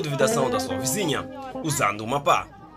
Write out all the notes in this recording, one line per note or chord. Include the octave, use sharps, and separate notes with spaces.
A3
A#3
B3
C4
C4
C4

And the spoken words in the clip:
de vedação da sua vizinha, usando uma pá.